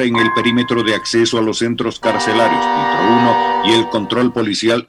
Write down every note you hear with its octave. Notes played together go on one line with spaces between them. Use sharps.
C6 G#6
A#2 B3 G4 D5 A#5